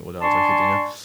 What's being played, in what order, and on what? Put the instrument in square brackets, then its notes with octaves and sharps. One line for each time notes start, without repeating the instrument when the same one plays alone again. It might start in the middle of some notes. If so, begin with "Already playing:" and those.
[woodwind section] D4 D5 G#5 A5 C6 C#6